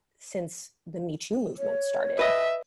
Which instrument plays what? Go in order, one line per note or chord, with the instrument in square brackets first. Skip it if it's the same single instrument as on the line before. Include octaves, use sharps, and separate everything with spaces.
[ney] C#5
[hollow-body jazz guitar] B4 D#5 [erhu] E5